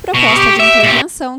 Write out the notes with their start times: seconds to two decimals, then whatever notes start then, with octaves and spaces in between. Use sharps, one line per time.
0.14 B2
0.36 G4
0.59 E5
0.83 A#2 G4